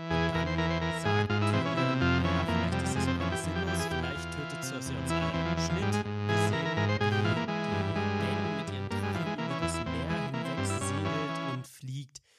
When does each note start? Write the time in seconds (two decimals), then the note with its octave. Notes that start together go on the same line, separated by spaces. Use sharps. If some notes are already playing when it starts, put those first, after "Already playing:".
Already playing: E3
0.10 E2 G#4
0.34 E2 A#4
0.46 C5
0.58 E3 A#4
0.70 C5
0.81 E3 A#4
1.05 G#2 G#4
1.30 G#2 F4
1.42 E4
1.53 E3 C4
1.65 C#4
1.77 C3 E4
2.01 F2 F4
2.24 E3 C#4
2.48 F2 A#3
2.72 C3 G3
2.84 G3
2.95 F2 G#3
3.08 C4
3.20 E3 C#4
3.32 G4
3.43 F2
3.55 G4
3.67 E3 G4
3.79 G#4
3.91 E2 G4
4.03 F4
4.15 E2
4.39 E3
4.63 C3
4.86 E2
5.10 E3 E4
5.21 C#4
5.33 E2 C4
5.45 F3
5.57 E3
5.69 F3
5.82 G#2 G3
5.94 G#3
6.05 G#2
6.29 E3 G#4
6.53 E3 A#4
6.65 A#4
6.77 G#2 A#4
6.89 C5
7.00 G#2 G#4
7.12 G4
7.24 E3 F4
7.36 A#3
7.48 E3 G#3
7.72 G2
7.95 G2 G#3
8.19 E3
8.44 E3
8.67 G2
8.90 G2 A#3
9.03 G#3
9.15 E3 F3
9.26 G#3
9.38 E3 A#3
9.50 C#4
9.62 E2 E4
9.74 E4
9.86 E2 C4
10.10 E3 G#3
10.33 E3 A#3
10.45 C4
10.57 G2 C4
10.70 E4
10.81 G2 C#4
11.05 E3 C#4
11.29 E3